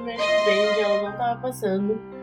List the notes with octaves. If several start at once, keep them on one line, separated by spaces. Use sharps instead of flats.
D#5 C6